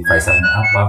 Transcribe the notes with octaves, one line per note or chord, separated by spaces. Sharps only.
G#6
E7
F#6
C#7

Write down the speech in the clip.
visornya apa